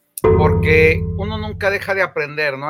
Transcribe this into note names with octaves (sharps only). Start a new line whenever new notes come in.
G1 E2 F#4 A4 A#5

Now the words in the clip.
porque uno nunca deja de aprender, ¿no?